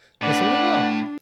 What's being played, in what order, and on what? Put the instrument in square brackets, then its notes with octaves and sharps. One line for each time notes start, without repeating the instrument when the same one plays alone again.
[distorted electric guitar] A2 [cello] D4 [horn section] B4 D5 F#5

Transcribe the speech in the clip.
で、それが、